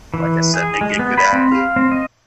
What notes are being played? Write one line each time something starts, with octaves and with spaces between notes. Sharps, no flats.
E3
G#4
G#3
B3
B5
C4
F5
C4
D#5